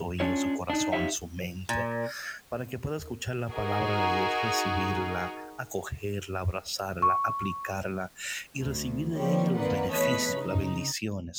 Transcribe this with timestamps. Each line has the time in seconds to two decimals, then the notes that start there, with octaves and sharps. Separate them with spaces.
0.20 C#4 D4 F4 C#5
0.70 D4 D#4
0.92 D#4 F4 G4 C#5 E5 F5
1.69 A#2
3.53 D#4 F#4 G#4 A#4 A#5
7.02 C#6
8.57 D2
9.13 F3 G3 A#3 C4 G4 C#5
9.56 D#3 A#3 C4 B4 D5 F#5
9.93 E2 A3 B4 C#5 D#5 B6
10.34 C#3 D#4